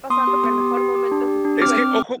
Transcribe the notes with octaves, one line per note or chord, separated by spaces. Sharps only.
B3 C6 D#6
G4
B3
G4
G4
G4
D4
G4
D4
C4 D6 F6
C4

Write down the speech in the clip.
pasando por el mejor momento en sus clubes. Es que ojo